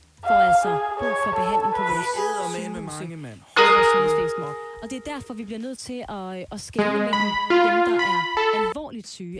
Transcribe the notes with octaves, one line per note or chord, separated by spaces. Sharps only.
F5
G#4
C#5
A4
B4
G#4
G#4 A#4 D#6 F#6
G#3
B5
F4
B5
A4